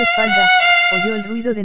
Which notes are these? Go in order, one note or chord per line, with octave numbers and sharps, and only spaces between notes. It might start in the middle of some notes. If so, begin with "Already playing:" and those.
Already playing: F5
F#5
F5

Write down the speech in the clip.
espalda, oyó el ruido de